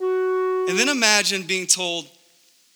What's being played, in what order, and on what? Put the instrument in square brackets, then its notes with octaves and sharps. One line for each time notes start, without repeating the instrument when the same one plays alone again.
[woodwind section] F#4